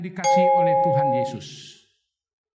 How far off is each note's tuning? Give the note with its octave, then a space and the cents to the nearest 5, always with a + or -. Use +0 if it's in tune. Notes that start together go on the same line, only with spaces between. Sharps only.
C5 +40 G#5 +0